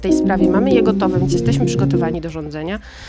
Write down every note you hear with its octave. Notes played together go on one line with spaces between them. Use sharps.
C4 D#4 F#4
G3
C4 D#4 F#4
G3
C4 D#4 F#4
G3
C4 D#4 F#4
C#3
F3 A#3
C#3
F3 A#3
C#3
F3 A#3